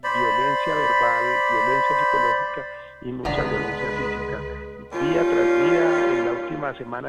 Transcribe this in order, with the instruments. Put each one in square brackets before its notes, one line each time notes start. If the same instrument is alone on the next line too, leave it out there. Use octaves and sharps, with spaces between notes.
[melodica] C5 D5 B5
[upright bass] C#2 D3 [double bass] G#3 [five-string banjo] B3 D4 A#5 [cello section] B4
[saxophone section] D#2 G3 C#4 F4